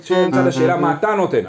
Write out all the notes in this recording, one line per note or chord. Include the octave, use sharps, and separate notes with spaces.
F#3
C3
C3
D3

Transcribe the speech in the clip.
מצד השאלה מה אתה נותן.